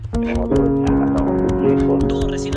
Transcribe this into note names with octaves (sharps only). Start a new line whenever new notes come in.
A#3
C#3
C#2
F#3
C#3
C#3